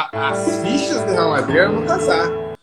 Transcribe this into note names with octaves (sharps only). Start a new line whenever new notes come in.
A2
G3
E4
G3
G3
A2
A4
A2
E2
D3
A3
A3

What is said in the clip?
as fichas do Real Madrid eram no Hazard.